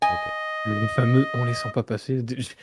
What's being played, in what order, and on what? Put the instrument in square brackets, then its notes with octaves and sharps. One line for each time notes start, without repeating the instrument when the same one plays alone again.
[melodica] D#5 [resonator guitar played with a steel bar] G#5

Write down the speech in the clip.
Ok. Le fameux on les sent pas passer.